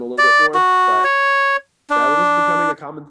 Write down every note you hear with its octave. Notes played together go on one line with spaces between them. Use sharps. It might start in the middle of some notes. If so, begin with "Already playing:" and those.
D5
F#4
C#5
D4